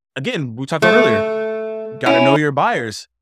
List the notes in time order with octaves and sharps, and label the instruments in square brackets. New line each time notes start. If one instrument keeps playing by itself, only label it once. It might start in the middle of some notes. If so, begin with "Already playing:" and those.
[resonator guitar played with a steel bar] A3
[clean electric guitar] C#4 [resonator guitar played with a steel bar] E4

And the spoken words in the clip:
again, we talked about earlier. Got to know your buyers.